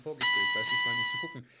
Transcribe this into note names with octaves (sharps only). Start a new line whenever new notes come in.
B5
B5